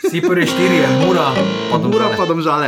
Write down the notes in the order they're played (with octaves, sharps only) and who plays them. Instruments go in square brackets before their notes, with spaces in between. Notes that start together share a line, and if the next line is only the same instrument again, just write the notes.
[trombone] C4 [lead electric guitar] A#4 C5 [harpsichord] C#6
[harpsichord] C#5 G#5
[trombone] A2 [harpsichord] G3 C#4 C#5
[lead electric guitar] A4